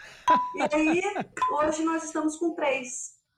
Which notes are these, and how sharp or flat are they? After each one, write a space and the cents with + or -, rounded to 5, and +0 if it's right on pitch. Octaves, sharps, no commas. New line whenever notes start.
B5 +15
B5 +45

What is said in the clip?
E aí, hoje nós estamos com três.